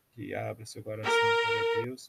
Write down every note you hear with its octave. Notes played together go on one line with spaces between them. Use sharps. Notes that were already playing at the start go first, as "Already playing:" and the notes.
A#4